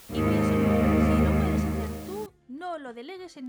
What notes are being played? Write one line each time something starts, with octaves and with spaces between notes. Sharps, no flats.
D#2 G#2